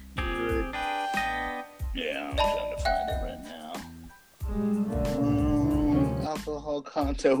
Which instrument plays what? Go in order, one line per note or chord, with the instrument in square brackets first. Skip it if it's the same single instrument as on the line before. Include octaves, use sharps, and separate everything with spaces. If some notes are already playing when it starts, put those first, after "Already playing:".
[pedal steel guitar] C4 G4 G#4
[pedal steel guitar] D4 G#4 B4 [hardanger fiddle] G5
[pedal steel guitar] B3 D4 D#5
[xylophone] D5 D#5 A5 B5
E5 F#5 G5 F#6
D#5
[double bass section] G2 A#2 G3 G#3
B1 D3 A3 A#3
C#2 A2 C3
C#2 C#3 E3
D2 C3 D#3 F3 G3 C#4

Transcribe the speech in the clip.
Usually. Yeah, I'm trying to find it right now. Um, alcohol content.